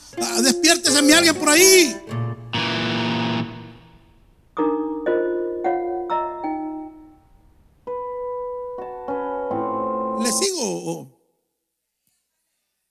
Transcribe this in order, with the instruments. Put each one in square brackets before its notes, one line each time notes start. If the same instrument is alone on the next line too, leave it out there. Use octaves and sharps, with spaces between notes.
[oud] C#4 F4
C4 G#4 D5
D2 G2
F#4
G3 E4
A#2 C#3 A3
[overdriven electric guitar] A#2 E3
[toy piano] D4 D#4 A#4 A#5 D6 D#6
F4 A#4 C5 D#5
F4 C#5 F5 F#5
D#5 E5 A#5 E6
D#4 G5
[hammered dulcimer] B4
F#4 A5
C#4 B4
A2 C4 F4 F#5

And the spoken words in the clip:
despiértese mi alguien por ahí. ¿Le sigo